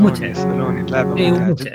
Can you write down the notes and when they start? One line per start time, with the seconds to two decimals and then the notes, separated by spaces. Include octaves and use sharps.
0.03 F2
0.34 C#3 F#3
0.64 F2
0.94 C#3 F#3
1.25 B2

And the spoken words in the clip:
وبمتعة. اسالوني اللعبة إي، ممتعة وممتعة.